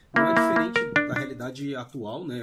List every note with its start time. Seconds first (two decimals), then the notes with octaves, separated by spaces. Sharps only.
0.16 A#3 E4
0.37 A#3
0.56 A#3
0.76 A#4
0.96 D4
1.16 D4